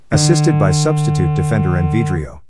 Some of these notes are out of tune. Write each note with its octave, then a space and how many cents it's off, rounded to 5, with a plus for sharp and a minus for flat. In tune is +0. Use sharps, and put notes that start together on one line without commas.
D3 +40